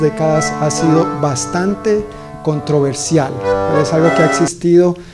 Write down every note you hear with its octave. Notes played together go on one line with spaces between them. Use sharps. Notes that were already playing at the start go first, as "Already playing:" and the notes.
Already playing: A3
D3 E5
G2 B4
A4
G4
A4
G2
A3
D3
G2
G2
G3 B4
C#5
C#3
E5